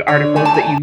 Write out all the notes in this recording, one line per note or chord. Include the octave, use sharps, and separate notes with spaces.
D3 C#5
A3 G#5
A5
G#5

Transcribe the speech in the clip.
articles that you